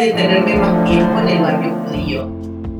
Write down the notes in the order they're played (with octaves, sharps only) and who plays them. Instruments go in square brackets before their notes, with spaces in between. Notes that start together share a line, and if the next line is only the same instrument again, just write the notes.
[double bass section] A2 D3 F3 F#3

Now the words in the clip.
detenerme más tiempo en el barrio judío